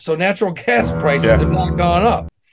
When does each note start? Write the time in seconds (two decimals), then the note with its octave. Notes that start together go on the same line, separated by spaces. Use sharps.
0.78 E2
1.29 D2